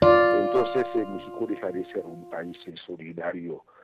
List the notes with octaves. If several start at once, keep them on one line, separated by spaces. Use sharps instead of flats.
F4 D5